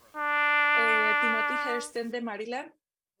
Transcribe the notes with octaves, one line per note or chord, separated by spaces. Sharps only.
D4